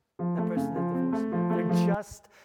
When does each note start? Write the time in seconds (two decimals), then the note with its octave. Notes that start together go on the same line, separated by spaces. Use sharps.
0.19 F3
0.38 A3
0.56 C#3
0.76 F3
0.94 C4
1.12 A3
1.32 F3
1.50 A3
1.69 F3